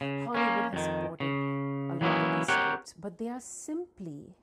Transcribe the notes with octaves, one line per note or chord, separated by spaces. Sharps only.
C#3
A#3 C#4
F2 D#3
C#3
E3 F#3 A#3 B3 C#4 E4
C4 G4 A#4 C#5 F#5